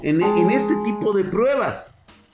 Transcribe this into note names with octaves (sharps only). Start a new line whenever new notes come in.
G#3 G#4 A5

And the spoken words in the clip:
En, este tipo de pruebas.